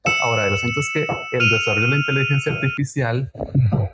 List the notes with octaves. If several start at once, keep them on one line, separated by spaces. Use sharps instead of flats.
E6 C#7 E7
F6 D#7 F7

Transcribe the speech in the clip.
Ahora, el asunto es que el desarrollo de la inteligencia artificial